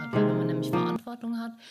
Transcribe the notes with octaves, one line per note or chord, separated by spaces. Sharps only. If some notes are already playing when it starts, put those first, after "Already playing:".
Already playing: A#3 F5
C3 D#3 G#3
F3 A#3